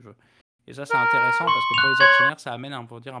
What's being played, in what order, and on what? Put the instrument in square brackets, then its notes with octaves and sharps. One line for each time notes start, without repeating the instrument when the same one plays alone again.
[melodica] A#4
[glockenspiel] C6 [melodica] C#6
[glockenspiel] F#6 F7
[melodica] C#5 C#6 [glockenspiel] C6 G#6 F#7